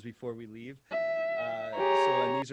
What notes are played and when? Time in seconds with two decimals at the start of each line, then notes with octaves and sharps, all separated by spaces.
0.91 E5
1.77 G4 G#4 C#5 A#5